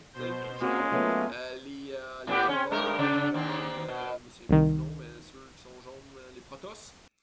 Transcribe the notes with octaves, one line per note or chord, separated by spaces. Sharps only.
B2 C5 G6
G#3 A#3 C4 C#4 F4 F#4
F#3 A3 B3
A2 B3 G4
C4 C#4
G2 G#3 A#4
C#3 D4
D#2 C4
B2
C2 D#3